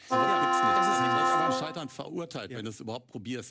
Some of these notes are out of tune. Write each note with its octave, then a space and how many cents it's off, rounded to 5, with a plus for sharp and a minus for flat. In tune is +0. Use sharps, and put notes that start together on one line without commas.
C4 -10 F4 +0